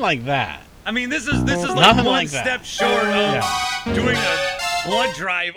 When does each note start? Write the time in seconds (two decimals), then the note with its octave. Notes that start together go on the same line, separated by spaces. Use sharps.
1.32 B1
1.51 F3
1.69 F#4
1.91 C2
2.07 C4
2.78 G#3 G#4 D5 G5
3.41 F#5 G5 B5 C#6 D#6
3.86 C#2 F#2 A#3
4.14 C#5 F#5 G5 A5 D#6
4.59 F5 A5 C6 E6
4.90 C5 A#5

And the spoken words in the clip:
like that. I mean, this is this is like Nothing one like that. step short of Yeah. doing a blood drive